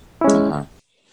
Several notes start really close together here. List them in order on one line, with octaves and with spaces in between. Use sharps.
E4 C#4 G#3